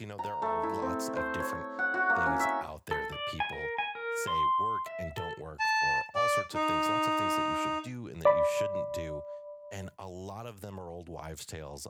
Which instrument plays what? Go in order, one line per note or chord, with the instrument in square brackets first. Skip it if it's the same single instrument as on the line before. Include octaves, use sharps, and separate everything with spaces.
[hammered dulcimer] A#5
A3
E4
C4
C5
C#5
F#5
F#4
A#3
C#4
E5
[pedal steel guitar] A4
D5
G#5
A#4
G#5
A#4
C6
E5
A4
[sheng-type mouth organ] A5
D5
D#4
[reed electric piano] D5 B5